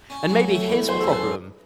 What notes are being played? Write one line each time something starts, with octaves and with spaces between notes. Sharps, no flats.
C#4
F#3
A3
E2
F#3 C5
A4
C#4
C5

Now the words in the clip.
And maybe his problem